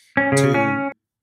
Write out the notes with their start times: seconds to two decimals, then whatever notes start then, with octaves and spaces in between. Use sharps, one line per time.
0.17 C#4
0.32 C#3
0.54 C#4